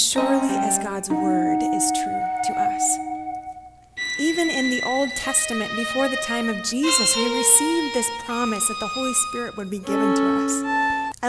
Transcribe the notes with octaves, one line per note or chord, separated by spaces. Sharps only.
A3 C4 C#4 D#5 A#5
G3 G5
D#4 F#5
B6
D#5
C5 F6
A#4
D#6
C#4 A4
A5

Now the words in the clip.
surely as God's word is true to us. Even in the Old Testament, before the time of Jesus, we received this promise that the Holy Spirit would be given to us. I